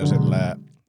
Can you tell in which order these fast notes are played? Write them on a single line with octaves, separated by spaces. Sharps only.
D3 F#3 B2 G#3